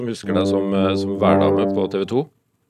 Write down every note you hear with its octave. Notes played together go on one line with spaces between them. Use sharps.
G2
G2
G2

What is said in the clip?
som husker deg som, eh, som værdame på TV 2.